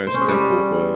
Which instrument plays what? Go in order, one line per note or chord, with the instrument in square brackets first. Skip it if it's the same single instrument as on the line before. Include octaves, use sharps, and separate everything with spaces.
[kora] C5
C#4
G#3
G3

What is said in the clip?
un stem pour